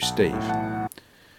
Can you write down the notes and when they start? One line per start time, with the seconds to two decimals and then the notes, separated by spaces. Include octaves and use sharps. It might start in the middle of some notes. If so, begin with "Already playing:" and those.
0.02 B1 F#5 A5
0.18 B1
0.33 A2
0.49 E3 F#5 A5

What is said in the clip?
Steve?